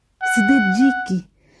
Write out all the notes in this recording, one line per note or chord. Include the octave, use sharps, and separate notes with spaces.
F#5
F#5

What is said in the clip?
Se dedique.